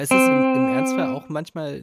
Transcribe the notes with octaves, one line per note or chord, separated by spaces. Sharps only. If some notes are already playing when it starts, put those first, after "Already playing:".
C4